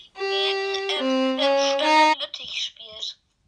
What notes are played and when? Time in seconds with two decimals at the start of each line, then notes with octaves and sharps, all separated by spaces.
0.17 G4
0.98 C4
1.40 C#4
1.82 D#4